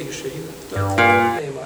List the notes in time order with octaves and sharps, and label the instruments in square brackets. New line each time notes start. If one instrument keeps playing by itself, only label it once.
[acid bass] G2
[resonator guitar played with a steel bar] A#2